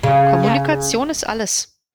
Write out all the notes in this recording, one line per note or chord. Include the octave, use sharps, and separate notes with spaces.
C#3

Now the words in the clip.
Kommunikation ja. ist alles.